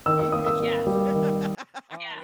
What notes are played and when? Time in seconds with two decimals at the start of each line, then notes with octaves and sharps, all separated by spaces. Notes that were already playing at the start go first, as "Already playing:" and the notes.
0.06 D#3 E6
0.19 E6
0.32 A#3 D#6
0.46 E6
0.60 A#3
0.87 G3
1.14 D#3